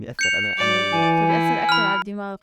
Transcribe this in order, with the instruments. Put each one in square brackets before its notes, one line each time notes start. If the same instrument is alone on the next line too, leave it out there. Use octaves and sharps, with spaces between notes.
[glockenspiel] G6 C#7 F7
[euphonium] F#3 [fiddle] D5
[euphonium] E3 [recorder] G#5
[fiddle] E4
[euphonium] E3 [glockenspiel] B5 F6